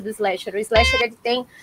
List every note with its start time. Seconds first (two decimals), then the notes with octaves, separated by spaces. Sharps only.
0.76 D2 C5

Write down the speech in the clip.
do slasher. O slasher ele tem